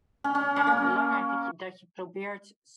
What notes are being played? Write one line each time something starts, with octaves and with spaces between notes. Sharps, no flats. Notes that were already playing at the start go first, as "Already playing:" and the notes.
C#4
C#4
C#4
A#3